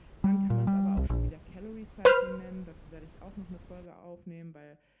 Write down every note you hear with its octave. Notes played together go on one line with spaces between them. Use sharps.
G3
A#2
G3
C2
A#1
B4 C5 F6